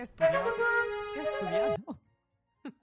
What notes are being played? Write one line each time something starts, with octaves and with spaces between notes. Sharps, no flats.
G#4 E5
C#5
A#4
G#4 A#4
D#5
C#5
F#5
E5